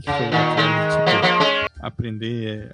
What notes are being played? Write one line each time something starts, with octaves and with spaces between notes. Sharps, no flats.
C#3
A#2 D#3
D#3 G#3
F3 A#3
F3 A#3
G#3 C#4